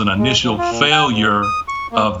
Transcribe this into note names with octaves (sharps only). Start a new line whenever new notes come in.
G#3
F3
F4
A#2
G5
G#2
D#6
C#6
A#3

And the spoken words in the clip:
an initial failure of